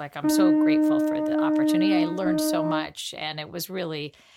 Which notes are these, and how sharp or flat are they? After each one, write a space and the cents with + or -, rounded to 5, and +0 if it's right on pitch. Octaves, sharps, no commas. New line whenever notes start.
D#4 -25
D#4 -15